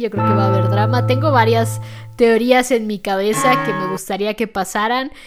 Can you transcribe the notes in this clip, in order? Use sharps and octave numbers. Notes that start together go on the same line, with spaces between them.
A2 C5 A5 E6
D#3 C#4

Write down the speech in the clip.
Yo creo que va a haber drama. Tengo varias teorías en mi cabeza que me gustaría que pasaran.